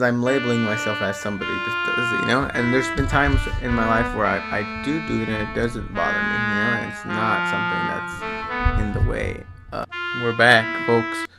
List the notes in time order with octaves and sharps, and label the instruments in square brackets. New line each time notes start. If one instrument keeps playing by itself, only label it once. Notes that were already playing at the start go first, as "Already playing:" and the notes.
[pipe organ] D4
F4
E4
D4
B3
A3
G#3
F3
A3
B3
F4
E4